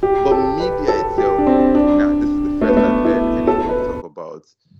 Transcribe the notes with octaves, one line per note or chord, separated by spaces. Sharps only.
G4
A4
B4
A4
G4
D4
C4
D4
A3
B3
A3
E4
A4
B4